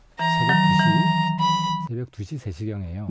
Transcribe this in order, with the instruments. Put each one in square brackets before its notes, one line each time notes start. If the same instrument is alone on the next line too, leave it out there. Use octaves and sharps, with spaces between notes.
[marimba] E3 [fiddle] A#5
[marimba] D#3 F#3
E3
[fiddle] B5